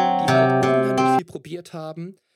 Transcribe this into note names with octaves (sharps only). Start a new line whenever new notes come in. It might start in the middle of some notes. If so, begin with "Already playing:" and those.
Already playing: F#3 C4
C3
C3
C4